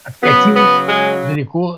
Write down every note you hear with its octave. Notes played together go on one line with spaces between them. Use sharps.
C#3 F#3 B3
B3
G#3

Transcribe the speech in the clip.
откатилось далеко